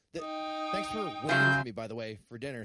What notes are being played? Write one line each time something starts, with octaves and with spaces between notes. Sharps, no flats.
D#4 G5 D#6
C#3 F#3 E5 C6 G6